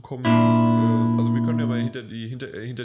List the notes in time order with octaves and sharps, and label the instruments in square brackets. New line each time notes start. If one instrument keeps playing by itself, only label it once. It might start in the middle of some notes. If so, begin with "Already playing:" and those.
[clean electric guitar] A#2 D4 E4